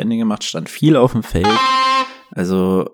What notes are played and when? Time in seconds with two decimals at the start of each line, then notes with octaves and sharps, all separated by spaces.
1.44 G#4
1.50 G4
1.56 C4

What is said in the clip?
Ende gemacht, stand viel auf dem Feld. Also,